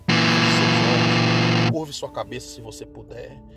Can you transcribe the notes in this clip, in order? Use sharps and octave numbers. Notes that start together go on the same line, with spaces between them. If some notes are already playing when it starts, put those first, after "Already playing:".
A#2 E3